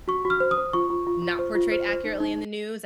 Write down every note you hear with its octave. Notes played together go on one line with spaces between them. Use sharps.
F#4 C#6
F#4
F6
C5
D#6
C5
F4 C#6
F4
F4
F4
C5
F4
C5
C5
D#4
D#4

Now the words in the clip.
not portrayed accurately in the news.